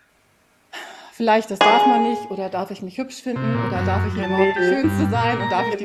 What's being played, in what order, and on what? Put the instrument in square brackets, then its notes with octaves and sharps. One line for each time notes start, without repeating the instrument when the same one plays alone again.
[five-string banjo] G#4
[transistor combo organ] C3
A#2
F#2
A5
G4
G2
A#2
A#5
A#4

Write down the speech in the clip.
vielleicht, das darf man nicht, oder darf ich mich hübsch finden, oder darf ich überhaupt nee. die Schönste sein und darf ich nee,